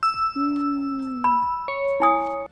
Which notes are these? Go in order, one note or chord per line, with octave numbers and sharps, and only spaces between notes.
E6
B5
C#5
E4 G#5 D#6